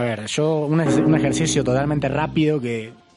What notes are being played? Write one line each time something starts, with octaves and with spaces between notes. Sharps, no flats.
C2 B3 D#4 G4 G#4 C#5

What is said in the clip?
ver, yo un, un ejercicio totalmente rápido que,